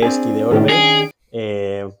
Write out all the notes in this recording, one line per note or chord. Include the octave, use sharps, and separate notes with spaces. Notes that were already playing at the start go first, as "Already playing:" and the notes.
C4 D4 G#4
A2 D#3 C#4 D4
G#4 D7